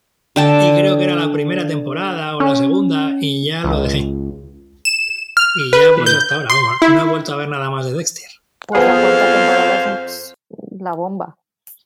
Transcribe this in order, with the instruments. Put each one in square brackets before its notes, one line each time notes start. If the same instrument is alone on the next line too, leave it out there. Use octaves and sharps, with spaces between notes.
[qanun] D3 G5 A5
[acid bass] C#4
C#2
[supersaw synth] E7
F6
B4
G6
C6
E4
[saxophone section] F2 C5 [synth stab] F3 B3 G#4 [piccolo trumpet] F5